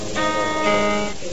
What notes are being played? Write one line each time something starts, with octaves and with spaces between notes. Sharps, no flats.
D#4
G#3